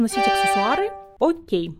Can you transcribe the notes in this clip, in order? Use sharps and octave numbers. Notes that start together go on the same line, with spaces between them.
G4 D5 G5